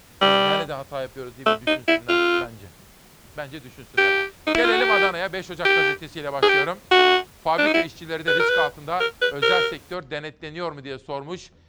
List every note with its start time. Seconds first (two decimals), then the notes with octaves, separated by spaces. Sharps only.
0.21 G3
1.46 A3
1.67 D#4
1.88 E4
2.09 F4
3.98 G4
4.47 D#4
4.55 E4
4.64 F4
4.72 F#4
4.81 G4
5.65 G4
6.42 G#4
6.48 G4
6.91 F#4
7.58 D4
7.67 D#4
7.74 E4
8.27 B4
8.39 A#4
8.49 B4
9.00 A#4
9.22 B4
9.42 A#4